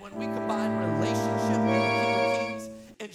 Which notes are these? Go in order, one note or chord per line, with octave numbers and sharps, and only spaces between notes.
A2 D4 E4 G4
A#3
C#5 D7